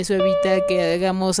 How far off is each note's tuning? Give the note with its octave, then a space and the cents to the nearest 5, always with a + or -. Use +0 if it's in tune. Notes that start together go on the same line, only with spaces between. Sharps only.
D5 -30